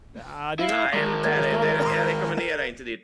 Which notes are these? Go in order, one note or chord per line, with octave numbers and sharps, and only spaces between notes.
E4 F5
D#3 G#3 A#4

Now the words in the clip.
Ja, det är väl Nej, men där, är- torsdagar. där, jag rekommenderar inte dit.